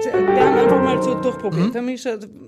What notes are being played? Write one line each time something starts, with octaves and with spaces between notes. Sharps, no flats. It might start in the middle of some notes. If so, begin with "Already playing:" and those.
Already playing: A4
G2 F#4
G4
D#3 A4
A#4
F#2 C5
D#3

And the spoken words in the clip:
haben, wir haben einfach mal so durchprobiert. Geschaut,